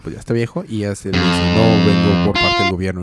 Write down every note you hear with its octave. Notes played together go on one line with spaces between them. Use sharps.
F2
F4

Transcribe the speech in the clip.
pues ya está viejo y ya se le dice, no, vengo por parte del gobierno